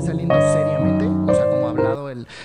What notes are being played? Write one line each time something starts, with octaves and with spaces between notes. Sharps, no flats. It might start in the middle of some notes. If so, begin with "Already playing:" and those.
Already playing: F2 C#3 E3
G2 D3 C#5 D#5
F#2 D#3
G#2 D#3 C5 D5
A2 A#4 C5